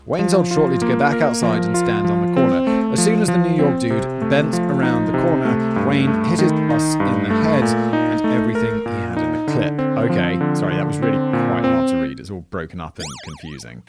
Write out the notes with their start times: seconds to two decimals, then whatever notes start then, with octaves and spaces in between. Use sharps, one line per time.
0.19 F3
0.51 F4
0.82 A#3
1.12 A#4
1.43 F3
1.74 F4
2.05 F3
2.36 C4
2.67 A3
2.98 F3
3.28 F3
3.59 C4
3.90 C3
4.22 A3
4.53 F3
4.83 D#4
5.14 C3
5.45 A3
5.76 G2
6.07 A3
6.39 D#3
6.69 D#4
7.00 G2
7.30 A3
7.62 A#2
7.93 D#4
8.24 A3
8.55 A#4
8.86 A#2
9.17 D#4
9.47 D3
9.79 C4
10.10 F3
10.41 D3
10.71 D3
11.02 C4
11.33 A#2
11.64 C4